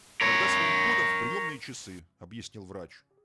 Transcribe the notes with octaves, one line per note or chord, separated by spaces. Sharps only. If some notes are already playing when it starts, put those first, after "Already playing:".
A#4 C#5